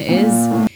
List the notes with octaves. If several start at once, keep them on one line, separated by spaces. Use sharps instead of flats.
A#2
A2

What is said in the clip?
is